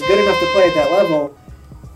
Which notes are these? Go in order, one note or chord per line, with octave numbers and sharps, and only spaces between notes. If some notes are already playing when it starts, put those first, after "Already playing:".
Already playing: C5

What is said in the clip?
Yep. good enough to play at that level,